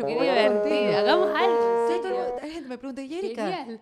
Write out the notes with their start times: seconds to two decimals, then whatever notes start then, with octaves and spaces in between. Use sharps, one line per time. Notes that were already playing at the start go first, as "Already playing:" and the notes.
0.02 C#3
0.10 D#3
0.18 E3
0.27 F#3
0.36 G#3
0.70 G#3
1.40 A#3
2.10 B3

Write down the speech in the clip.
Qué divertido. Hagamos algo, en serio. la gente me pregunta, Erika,